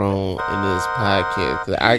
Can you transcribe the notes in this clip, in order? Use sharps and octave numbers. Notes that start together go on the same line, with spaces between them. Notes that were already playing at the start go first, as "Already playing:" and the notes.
A#4 C5 D#5 F#5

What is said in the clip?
on in this podcast because I